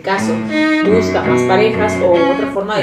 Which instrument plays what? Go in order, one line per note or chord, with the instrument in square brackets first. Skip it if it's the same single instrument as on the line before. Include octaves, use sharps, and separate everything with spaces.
[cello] A2
D#4
F#2
B2
F#2
C#4